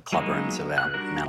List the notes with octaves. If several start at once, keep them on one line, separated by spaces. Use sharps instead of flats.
F#3 G#3 A#3 B3 D#4
F#6
G3 D4 F#4 A#4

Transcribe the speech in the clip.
club rooms of our Mount